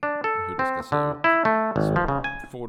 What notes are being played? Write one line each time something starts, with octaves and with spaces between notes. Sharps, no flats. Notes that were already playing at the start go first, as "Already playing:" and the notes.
D4
A4
C4
D3
E4
A3
G#1
F3
C#3
G#5